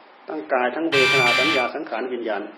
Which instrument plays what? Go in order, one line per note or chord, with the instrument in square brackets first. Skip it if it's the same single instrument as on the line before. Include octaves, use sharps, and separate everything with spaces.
[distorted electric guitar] C#3 C5 [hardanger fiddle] D6
[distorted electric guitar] C4 D4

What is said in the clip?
ทั้งกายทั้งเวทนาสัญญาสังขารวิญญาณ